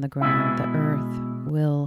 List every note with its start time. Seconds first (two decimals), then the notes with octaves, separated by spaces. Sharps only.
0.20 B2 G#3 E4 E5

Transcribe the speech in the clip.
the ground. The earth will